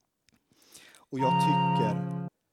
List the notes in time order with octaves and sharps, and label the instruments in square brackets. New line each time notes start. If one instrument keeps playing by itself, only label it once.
[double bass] C#3 F3 [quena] A#5